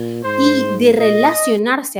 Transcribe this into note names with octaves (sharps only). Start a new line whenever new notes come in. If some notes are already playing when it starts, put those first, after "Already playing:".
Already playing: A#2
G#2 C5
A#2 D#5